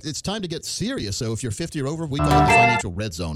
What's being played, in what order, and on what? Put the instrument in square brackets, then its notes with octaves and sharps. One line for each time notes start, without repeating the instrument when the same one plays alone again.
[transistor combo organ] D2 E5
[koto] G3 [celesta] F#5
[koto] A#3 G4 [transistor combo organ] A5 [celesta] A#5 C7 E7
[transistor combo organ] F5 A5 [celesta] C7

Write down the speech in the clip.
It's time to get serious. So if you're 50 or over, we call it the financial red zone.